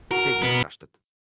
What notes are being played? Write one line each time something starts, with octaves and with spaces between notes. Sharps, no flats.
F#4 A#4
B2 B3